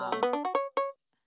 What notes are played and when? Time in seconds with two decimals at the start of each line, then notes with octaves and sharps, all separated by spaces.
0.12 A3
0.23 B3
0.33 D4
0.45 F#4
0.55 C#5
0.77 C#5